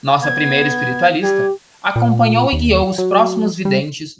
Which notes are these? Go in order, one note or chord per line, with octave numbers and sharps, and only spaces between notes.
B3 G#6
G3 G4 G#6
A#2
D#2
F#3
G3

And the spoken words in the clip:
nossa primeira espiritualista, acompanhou e guiou os próximos videntes